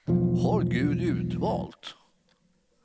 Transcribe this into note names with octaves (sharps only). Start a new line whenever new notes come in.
E1 B1 F3